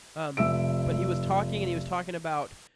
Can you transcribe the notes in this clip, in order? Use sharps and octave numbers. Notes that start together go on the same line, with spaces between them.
F1 E5 E6 D7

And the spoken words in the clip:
Um, but he was talking and he was talking about